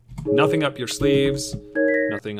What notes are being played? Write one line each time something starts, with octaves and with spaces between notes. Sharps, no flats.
D#4 G#4 C#5
D#4 G#4 C#5
D#4 A#4 C#5 G#6
B6
A#6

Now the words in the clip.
nothing up your sleeves, nothing